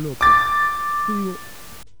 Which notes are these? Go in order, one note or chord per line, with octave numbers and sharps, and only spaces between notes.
D6 A6